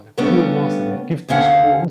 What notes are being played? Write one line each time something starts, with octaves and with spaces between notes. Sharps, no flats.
C#3 G3 A3 B3 C#4 D4
D2 D3 C#4 F5 F#5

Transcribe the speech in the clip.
eine Kur machst, eine Giftungskur und